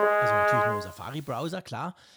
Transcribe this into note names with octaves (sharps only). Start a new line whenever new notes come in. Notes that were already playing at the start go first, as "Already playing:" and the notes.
Already playing: G#3